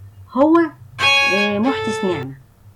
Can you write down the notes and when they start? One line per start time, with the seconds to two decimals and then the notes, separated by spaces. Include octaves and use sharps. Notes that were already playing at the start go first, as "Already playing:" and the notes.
0.99 C#5 G#5
1.64 A4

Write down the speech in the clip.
هو محدث نعمة.